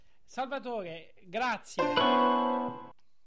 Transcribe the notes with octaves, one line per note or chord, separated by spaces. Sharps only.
D4 C5
B3 C#4 E4 B4 C#6